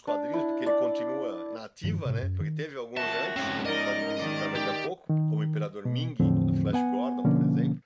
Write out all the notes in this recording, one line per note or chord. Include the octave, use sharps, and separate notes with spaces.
D4
E4
D5
G2 D#3 F3
A2 C3
F#2
D#3
F4 F#4 A#4 E5 A5
G#2 A3 C4 C#4
D#4 A#4 D5 D#5
D#3 D5
G4
D#3
B2
E2 A2 D3 F3 C4
B3 F#5 G#5
B2 D3 F3 A#3 C#4